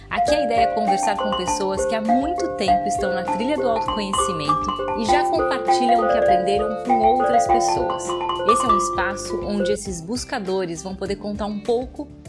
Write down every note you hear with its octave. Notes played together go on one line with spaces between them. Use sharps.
F5
D4 D5
G4 C5 F5
D4 G5
A5
G4 C5 C6
C6
D4 A5
G4 C5
D4 F5
G4 C5
D4 F5
G4 C5
D4 A5
G4 C5
A5
D4 C6
C6
G4 C5 D6
D4 D6
C6
G4 C5
A5
F4 G5
A4 C5
F4 G5
F5
A4 C5
D5
D5
F4 F5
A4 C5
F4 G5
G5
A4 C5 D5
F5
F4 G5
A5
C5
C6
F4 C6
A5
C6
C5
D6
C6
F4 D6
C5
F4
C5